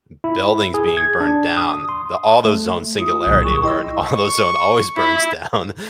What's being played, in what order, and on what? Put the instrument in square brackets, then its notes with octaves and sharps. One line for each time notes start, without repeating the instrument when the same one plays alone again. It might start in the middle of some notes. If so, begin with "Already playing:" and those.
[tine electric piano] E4
G#4
G#6
D4
D#6
C6
A3
[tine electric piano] E4 F4 [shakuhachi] D#6
[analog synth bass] C2 [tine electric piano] A#2 D3 F#3
[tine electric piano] G#4 [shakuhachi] C#6
[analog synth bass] E4 [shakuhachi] D#5 [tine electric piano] G5 C6 E6
[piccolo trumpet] C#6
[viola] E4 [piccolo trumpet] B5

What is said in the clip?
buildings being burned down. The AutoZone singularity, where an AutoZone always burns down